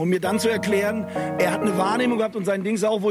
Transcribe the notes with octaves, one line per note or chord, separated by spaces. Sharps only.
F#2 A#4 D#5
F#2
A#4 D#5
A#3
D#3 C#5 F#5
A#4 D#5
D#3
G#4
A#3
F#4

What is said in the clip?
Und mir dann zu erklären, er hat eine Wahrnehmung gehabt und sein Dings auch, wo